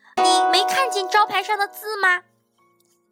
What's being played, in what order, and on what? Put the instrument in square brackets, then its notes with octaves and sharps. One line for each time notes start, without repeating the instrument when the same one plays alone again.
[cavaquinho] D#4 F#4 A#4 B4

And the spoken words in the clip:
你没看见招牌上的字吗？”